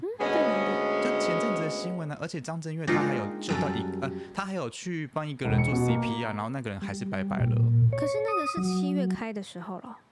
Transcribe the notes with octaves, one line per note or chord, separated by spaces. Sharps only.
D2 G#3 B3 C#4 G#4 D#5
G#3 A#3 C4 D4 D#4 F4
F#2 G3 A4
E1
C#7
B2
A#3
G3
A#2
C#5
D#6
F#3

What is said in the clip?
嗯在哪里？就前阵子的新闻呢、而且张震岳他还有救到一呃，他还有去帮一个人做 CP 啊然后那个人还是拜拜了。可是那个是七月开的时候了。